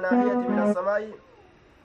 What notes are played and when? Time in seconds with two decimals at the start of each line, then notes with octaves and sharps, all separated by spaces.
0.11 B3
0.49 G#3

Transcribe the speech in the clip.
ناحية من السماء؟